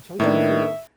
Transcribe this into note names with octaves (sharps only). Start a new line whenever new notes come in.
A2 D#3 A#3 B3 D4 E5